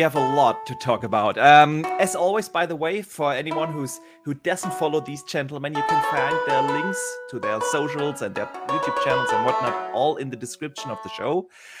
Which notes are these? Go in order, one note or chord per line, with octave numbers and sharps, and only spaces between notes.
A4
F#4
E4
F#4
A4
A4
C#5
B4
B4
A4
B4
C#5
B4
C#4
C#4
F#4
C#5
B4
C#5
B4
A4
A3
F#3
A3